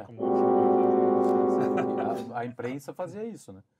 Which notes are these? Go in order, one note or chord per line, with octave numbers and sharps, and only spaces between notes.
A#2 G3 G#3 C4 F#4